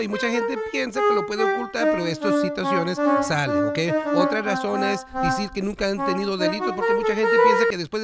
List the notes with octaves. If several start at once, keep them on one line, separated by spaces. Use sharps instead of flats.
C5
A#4
A4
G#4
G4
D#4
D4
C#4
D4
C#4
D4
D#4
D4
C#4
C4
C4
C4
C#4
D#4
F#4
A#4
A4
A#4
B4
A#4